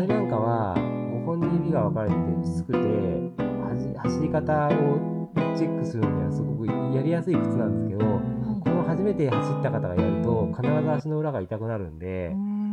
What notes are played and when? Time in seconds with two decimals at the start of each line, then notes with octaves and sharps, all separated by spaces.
0.09 B2 B3 F4 G#4
0.76 B2 G#3 D4
1.41 D2 D3 F3
2.07 F2 E3 B3
2.73 C3 F3 B3 F4 B4
3.38 C2 C3 G#3 B3 D4
4.05 F2 C3 F3 B3
4.70 E3 G#3 B3 F4
5.36 E3 G#3 C4 E4 B4
6.02 D2 D3 G#3 B3
6.68 C3 G#3 B3 E4
7.34 A2 E3 B3 D4
8.00 C2 B2 A3 C4
8.66 C2 C3 G#3 B3 D4
9.32 D3 G#3 C4 G#4 B4
9.97 F2 E3 A3 E4 B4
10.64 B2 G#3 B3